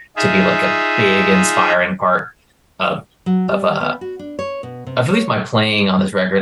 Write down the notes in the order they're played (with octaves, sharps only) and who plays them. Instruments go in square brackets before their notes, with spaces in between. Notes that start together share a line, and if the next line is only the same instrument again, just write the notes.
[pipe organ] D#4 F4 G#4 E5
[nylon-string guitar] F#3
G3
B3
F#4
D4
C#5
B2
C3
C#5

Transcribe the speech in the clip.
to be like a big inspiring part of of uh of at least my playing on this record.